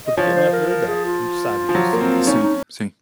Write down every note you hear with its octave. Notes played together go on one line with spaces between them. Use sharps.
D#5
F3 C#5
C5
A#4
A#4
G#4
F4
F3
F#3
A#3
C4
C#4 D#4
D#4